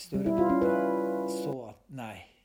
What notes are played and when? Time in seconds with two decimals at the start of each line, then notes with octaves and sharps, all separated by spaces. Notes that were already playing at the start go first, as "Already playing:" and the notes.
0.14 G3
0.26 E4
0.38 F4
0.50 C#4
0.62 B4